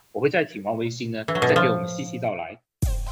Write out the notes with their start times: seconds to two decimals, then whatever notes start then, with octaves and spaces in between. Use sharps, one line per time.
1.28 E3
1.35 F#3
1.42 B2
1.49 A2
1.56 F3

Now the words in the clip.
我会再请王维新呢，再给我们细细道来。